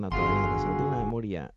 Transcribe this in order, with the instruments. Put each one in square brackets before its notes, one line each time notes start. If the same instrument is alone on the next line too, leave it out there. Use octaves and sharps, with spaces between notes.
[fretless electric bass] G1 [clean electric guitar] D3 F5 C6 [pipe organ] F#4 G#4